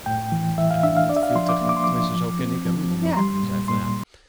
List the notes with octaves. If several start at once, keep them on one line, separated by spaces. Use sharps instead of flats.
A2 G5
E3
E3 E5
F5
D4 E5
F5
D4 D5
E5
F5
F3 C6
D6
A#3
D6
C6
F3 D6
F3
C4
F3
F3
A#5
G3 C6
A#2
A#2 C6